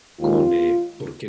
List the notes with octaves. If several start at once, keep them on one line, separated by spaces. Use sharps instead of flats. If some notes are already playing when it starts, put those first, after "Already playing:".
D#2 D#3 G#3 F4